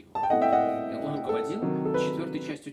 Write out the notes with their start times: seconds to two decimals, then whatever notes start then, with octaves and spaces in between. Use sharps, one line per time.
0.15 A5
0.23 G5
0.30 B2 A3 C4 E4 D#5 F#5
0.41 E5 G5
0.52 D#5 F#5
1.29 A4
1.62 C3 D#3 F#3
1.85 A4
1.94 B4